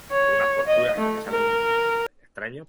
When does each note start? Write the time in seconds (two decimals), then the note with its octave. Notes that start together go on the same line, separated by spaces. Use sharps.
0.12 C#5
0.67 D#5
0.98 A3
1.29 A#4